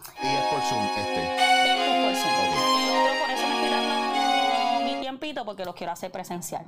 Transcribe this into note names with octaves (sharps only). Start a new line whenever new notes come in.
C4 D#4 F#4 G#5
C4 F#4
F#5
C4 F4 G#4 F5
G#5
C4 D#4 G#4 C6
A#5
A#3 D#4 F#4 G#5
A#3 C#4 G#4 F#5
F5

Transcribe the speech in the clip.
Y es por Zoom este. Este es por Zoom. Ok. El otro, por eso me estoy dando mi tiempito, porque los quiero hacer presencial.